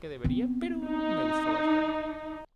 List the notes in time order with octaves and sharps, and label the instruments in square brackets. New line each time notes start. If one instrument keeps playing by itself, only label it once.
[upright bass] B3 C4
[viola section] D#4